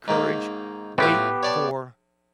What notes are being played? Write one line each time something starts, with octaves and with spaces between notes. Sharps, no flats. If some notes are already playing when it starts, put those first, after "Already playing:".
G#2 D#3 A#3
A2 B3 C4 F4 G4
C#5 D5 A5